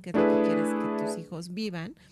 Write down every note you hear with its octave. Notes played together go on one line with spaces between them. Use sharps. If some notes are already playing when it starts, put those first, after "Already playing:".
A3 D4 E4 G#4 B4